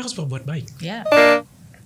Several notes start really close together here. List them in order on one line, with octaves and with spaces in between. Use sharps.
D#5 D4 A#3